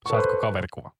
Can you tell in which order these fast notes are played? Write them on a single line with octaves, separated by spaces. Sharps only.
C#6 A4 B4 C5